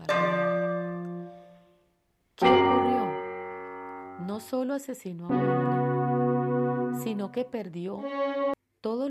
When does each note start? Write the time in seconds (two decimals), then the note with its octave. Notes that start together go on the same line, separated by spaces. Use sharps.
0.09 F3 D5
2.42 F#2 G5 A#5 D6 C7 F#7
5.29 C#3 B3 F#4
8.01 C#4